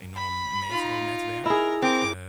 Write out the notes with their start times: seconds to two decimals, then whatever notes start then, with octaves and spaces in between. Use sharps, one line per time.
0.16 B5
0.70 D#4 F4
1.46 E4 G#4 A#4 A#5
1.82 C4 A#4 D6